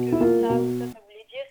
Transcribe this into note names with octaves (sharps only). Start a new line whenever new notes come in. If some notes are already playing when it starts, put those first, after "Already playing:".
Already playing: B2
E4
A#3 F4
B2